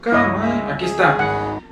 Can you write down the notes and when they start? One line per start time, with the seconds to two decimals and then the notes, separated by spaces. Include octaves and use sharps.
0.12 C#2 G2 E4 C#5 D#5
0.42 G#3 E5 G#5
0.82 G#4
1.19 G#1 C#2 F#5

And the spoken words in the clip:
K, mae. Aquí está.